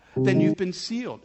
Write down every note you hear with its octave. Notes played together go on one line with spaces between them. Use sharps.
C3
D#3 G#3